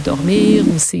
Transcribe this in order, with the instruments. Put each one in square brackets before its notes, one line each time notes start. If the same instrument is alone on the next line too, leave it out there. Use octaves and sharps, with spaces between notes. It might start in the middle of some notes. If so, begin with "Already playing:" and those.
[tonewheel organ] C#4
F3 G#3 B3 C#4 D4 E4